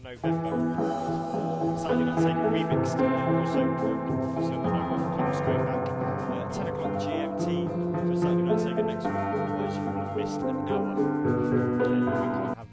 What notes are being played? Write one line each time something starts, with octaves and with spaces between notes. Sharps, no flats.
E3
B3
A1
E3
A1
E3
B3
E3
A3
C3
C4
E3
C4
A3
C3
E3
F2
G1
G1
C3
G1
G1
G1
G1
G2
E4
F3
F3
F3
F3
A3
A3
G2
D3
G3
G2
D3
C4
G3
D3
B2
B2
B3
C2